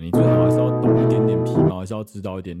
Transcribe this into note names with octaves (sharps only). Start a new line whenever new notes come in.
B2 A3 D#4
B2 A3 E4
D#3 G3 B3 E4